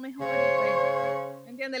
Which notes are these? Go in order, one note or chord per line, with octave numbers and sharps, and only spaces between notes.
C#3 C5 C#5